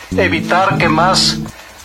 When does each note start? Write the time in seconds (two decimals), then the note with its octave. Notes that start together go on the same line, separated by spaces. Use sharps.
0.12 F#2
0.33 A2 E3
0.70 C3 D#3 G#3 A3
0.82 D1 A2 D#3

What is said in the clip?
evitar que más